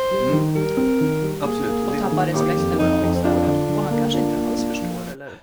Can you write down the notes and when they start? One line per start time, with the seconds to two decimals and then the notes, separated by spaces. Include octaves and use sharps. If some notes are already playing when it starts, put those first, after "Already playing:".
Already playing: C5
0.11 G3
0.32 D#3
0.55 G3 A#4
0.77 C4
1.01 D#3
1.22 G3
1.44 A#3 G#4
1.68 A#3
1.90 A#3
2.12 D#3
2.34 A#3 G4
2.56 F2
2.79 F2 D#4
3.02 F2
3.15 C4
3.24 D4 F4
3.47 D3
3.69 D3
3.91 A#3
4.13 D4 F4
4.37 A#3
4.59 A#3
4.82 F3